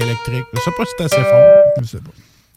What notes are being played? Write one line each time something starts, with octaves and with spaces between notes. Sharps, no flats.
A#4
B4
G3